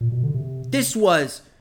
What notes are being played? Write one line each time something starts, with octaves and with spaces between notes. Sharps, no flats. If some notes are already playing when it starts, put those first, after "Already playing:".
A#2
B2
D3
C3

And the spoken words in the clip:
This was